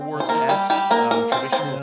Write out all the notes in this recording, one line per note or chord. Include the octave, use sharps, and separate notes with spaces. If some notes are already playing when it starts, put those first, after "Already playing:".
Already playing: C4
C5
A#3 A#4
G3 G4
G3 G4
A#3 A#4
A#3 A#4
C4 C5
C4 C5